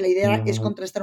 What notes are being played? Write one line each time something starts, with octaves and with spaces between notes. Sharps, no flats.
A2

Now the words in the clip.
la idea es contrastar